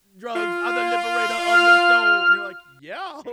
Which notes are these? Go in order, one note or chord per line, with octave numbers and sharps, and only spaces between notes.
F4
F6